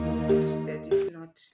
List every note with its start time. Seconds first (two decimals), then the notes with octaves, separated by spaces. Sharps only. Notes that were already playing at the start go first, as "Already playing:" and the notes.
Already playing: D#2 D#3 A#3 D#4
0.29 G4
0.91 G4